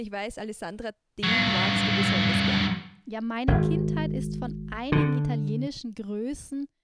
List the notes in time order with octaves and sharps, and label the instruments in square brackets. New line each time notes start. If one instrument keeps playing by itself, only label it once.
[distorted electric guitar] G2 F#3
[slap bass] G#1
D3